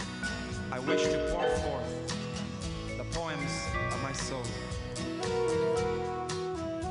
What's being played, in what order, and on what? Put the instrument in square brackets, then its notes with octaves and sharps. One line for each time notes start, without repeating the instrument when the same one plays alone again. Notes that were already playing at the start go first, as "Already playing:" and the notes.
[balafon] G3
D4 F#4 G#4 A#4 D#5
A4 B4 D#5 F#5 G5 A5
[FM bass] E3 [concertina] C#5 G5 C#6
[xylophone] C7
[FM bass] A#2 [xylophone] D6 B6
[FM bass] A1
[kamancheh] A#4 B4